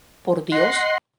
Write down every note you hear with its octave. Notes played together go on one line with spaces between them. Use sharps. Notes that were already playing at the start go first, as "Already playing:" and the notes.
D#5 F#5 C6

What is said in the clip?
por Dios,